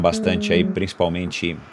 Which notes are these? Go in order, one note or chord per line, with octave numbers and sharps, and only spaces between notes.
A3
G#3
F#3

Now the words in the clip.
bastante aí, principalmente